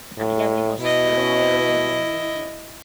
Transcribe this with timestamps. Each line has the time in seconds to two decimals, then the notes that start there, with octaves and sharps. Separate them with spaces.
0.18 A2
0.80 B2 E4 D#5